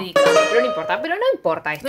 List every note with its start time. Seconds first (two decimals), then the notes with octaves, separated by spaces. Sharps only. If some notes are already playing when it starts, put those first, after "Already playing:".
0.16 C#5
0.26 A#4
0.36 D#5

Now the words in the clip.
médica. Pero no importa, pero no importa esto.